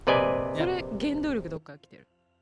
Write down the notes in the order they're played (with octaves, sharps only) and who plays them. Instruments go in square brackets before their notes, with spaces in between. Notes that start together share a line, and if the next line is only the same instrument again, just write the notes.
[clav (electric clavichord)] A#1 C3 B4 D5 D#5 G#5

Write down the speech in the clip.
うん。それ原動力どっから来てる？